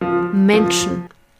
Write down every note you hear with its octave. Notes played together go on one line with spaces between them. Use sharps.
F3
F3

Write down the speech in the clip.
Menschen,